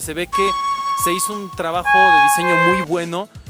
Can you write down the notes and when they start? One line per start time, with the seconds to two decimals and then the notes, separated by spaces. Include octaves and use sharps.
0.33 C#6
1.86 G#5 C#6
2.42 C5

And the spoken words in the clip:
Se ve que se hizo un trabajo de diseño muy bueno,